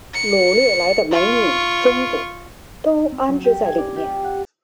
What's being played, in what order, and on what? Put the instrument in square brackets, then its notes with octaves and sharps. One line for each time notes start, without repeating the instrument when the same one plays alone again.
[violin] C#7
F4 C#6
[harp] C4
F#3
G4
G#5
D5
G4
F4
F#5